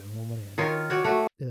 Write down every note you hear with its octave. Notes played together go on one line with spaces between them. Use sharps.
D#3 F4 A#4 C#5
F#4 C#5 D5
A3 F#4